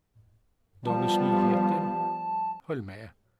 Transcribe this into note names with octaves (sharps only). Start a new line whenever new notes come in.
F3 G3 B3 A5